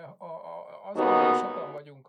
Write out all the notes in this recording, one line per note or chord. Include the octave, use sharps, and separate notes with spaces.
D#2 C#3 B3 D#4 F#4